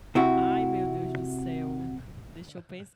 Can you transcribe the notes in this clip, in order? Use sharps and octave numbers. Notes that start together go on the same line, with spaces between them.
C3 E4 F#4